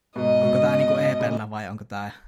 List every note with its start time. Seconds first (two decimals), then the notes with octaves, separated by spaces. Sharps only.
0.16 G#2 B2 D#5
0.42 G#2 B2
1.20 A#2 C#3